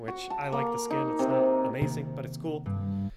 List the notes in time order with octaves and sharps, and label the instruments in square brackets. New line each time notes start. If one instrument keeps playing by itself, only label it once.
[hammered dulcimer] F#4
A5
A#3
D#4
C3
[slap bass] C3 D#3 A#3
[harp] G2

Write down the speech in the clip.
Which I like the skin. It's not amazing, but it's cool.